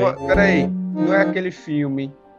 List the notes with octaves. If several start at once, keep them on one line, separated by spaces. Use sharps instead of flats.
F2 C#3 A5
F#3
D#3 F3 D#4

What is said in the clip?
não, peraí, não é aquele filme